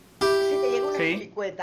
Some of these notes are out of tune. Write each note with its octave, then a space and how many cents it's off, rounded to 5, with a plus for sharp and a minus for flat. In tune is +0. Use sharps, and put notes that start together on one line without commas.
E4 +0 G4 +0